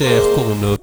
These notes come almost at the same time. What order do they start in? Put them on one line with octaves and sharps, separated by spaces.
A#4 C5 A#3 G#3